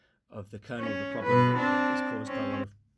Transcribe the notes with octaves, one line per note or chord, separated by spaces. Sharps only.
C#4
B2 B4
C4 D4
C4 C#4